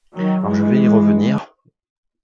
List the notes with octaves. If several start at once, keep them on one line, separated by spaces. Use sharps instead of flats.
D#3 F#3
E3 G#3